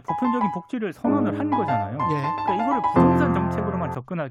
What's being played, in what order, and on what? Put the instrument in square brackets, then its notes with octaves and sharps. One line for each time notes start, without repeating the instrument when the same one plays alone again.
[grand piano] G#5 B5
A5 C6
G#5 B5
[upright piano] G#2 G#3 D4
[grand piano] G#5 B5
F5 A5
A5 C6
A5 C6
A5
G#5 B5
F5 A5
G#5 B5
G#5 B5
[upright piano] F2 C3 F3 [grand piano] A5 C6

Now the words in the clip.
보편적인 복지를 선언을 한 거잖아요. 예. 그러니까 이거를 부동산 정책으로만 접근할